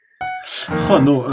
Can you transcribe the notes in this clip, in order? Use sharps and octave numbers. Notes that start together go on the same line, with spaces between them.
F#5
F2 D#3 A#3